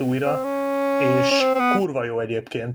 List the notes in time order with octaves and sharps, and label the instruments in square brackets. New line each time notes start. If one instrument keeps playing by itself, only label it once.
[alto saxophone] C4
C#4
C#4
C4
C4
B3